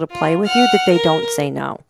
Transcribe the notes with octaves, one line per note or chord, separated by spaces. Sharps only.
F4
F#5 F6
A#4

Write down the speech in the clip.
to play with you that they don't say no.